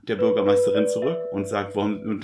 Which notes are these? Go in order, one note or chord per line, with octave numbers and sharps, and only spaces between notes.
B4
B4
D5
E5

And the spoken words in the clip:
der Bürgermeisterin zurück und sagt, warum, und